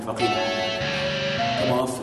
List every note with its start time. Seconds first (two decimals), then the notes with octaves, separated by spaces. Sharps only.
0.20 A4 E5 F#5
0.35 C#5
0.81 D2 G3
1.38 B2 A3 F5
1.57 D#5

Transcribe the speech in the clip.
faqina adhaba nnar kama waffe